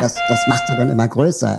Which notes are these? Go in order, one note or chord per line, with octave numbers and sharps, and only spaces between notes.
F5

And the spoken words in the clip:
das, das macht sie dann immer größer.